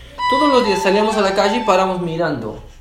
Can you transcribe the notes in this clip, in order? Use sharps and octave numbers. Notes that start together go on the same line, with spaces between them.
B5
A5
G5
A5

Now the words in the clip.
todos los días salíamos a la calle y paramos mirando.